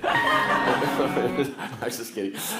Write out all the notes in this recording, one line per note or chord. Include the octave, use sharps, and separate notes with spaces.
C#3 A#5
C6
A#5
C#3
C#3
F#3
F#3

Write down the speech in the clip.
I was just kidding.